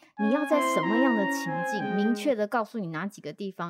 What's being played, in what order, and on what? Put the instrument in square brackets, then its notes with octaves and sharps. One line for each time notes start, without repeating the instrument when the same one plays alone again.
[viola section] C#4 [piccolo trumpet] G#5
[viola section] C4 E4 [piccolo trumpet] C6
[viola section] C4 E4 [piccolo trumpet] A#5
[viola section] C#4
[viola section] C4 [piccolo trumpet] G#5
[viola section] G#3 [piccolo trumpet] G5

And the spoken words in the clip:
你要在什么样的情境，明确的告诉你哪几个地方。